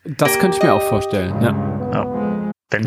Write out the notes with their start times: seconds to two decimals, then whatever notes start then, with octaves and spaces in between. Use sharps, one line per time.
0.25 A#3 G4
0.61 D#5
1.27 C#2 G2 A#2
1.79 B3
2.12 F2 G#3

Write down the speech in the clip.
Das könnte ich mir auch vorstellen, ja. Ja, wenn,